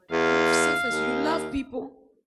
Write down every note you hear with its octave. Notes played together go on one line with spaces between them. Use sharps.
E2 F5
D#2